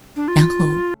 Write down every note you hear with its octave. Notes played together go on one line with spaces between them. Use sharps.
D4
F4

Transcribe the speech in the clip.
然后